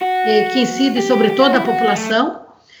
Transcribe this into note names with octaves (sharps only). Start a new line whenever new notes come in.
F#4
G4
G4
G4
F#4
E4
F#4
A3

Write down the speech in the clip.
eh, que incidem sobre toda a população,